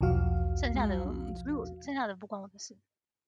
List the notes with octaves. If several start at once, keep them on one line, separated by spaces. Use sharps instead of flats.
B1 E2 F3 F#4 F5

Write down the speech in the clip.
剩下的、嗯，所以我剩下的不关我的事。